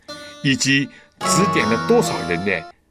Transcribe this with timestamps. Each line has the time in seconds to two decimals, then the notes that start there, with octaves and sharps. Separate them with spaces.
0.09 D4
1.21 C#2 F#2 G#4 C#5 E5
1.58 E2 A#4 B4
2.03 F4 A4 D5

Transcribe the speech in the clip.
以及指点了多少人的